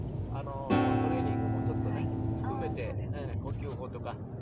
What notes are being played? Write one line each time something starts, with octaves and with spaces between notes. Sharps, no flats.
A2 C4 D4 F#4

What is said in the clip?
あの、トレーニングもちょっとね、はい含めて、ねえー呼吸法とか、